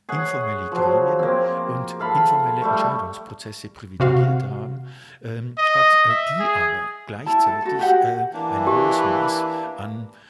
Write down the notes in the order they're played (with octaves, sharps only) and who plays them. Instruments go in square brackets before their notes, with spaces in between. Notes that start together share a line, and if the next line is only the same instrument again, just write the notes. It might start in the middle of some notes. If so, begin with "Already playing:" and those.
[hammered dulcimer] G#4 C#5 F#5
F3 F#3
A#3 C4
A4 F5 B5
G3 A3 C#6
[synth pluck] C3 F#4 F5
[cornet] D#5
E5
G#4
[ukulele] E4 A4 A5
A4
F#4 A4
F#4 G4 F#5
[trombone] E3 [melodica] A#3 D4
[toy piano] G4